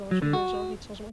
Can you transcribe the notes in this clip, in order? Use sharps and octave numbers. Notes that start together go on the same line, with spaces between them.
F#3
D3
F#4